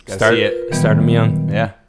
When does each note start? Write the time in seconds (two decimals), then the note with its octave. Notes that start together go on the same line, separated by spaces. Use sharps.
0.22 F4 A#4 B4
0.72 A#2 D#3 E3 F#3 G3 B3